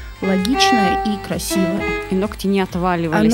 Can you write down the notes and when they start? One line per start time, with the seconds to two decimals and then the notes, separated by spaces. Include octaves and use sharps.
0.23 G#4
0.54 G4
1.50 E4
1.81 G#4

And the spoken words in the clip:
логичная и красивая. И ногти не отваливались.